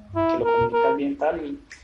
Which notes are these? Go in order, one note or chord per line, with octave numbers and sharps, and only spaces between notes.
E4
A#4
A#4